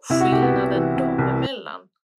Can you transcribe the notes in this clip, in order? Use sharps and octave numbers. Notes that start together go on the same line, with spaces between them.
C3 E4
F#4
C2 G4
B3
C2
E3
C3
C2